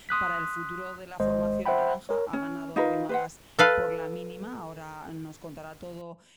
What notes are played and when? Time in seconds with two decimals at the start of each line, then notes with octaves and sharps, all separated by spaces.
0.09 C6 D#6 F#6 B6
1.20 G#1 G#3 C5 D#5
1.66 C5 E5 F#5 G5 B5
2.09 A#4 C#5
2.33 C#4
2.76 D#4 F4 A#4 B4
3.09 B4 C5 F#5
3.59 A4 B4 F5